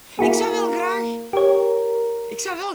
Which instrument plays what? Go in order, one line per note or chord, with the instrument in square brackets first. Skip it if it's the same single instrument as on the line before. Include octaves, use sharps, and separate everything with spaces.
[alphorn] A#3 [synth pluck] E4 F#4 G#4
[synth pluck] G4 C#5 [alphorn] A#4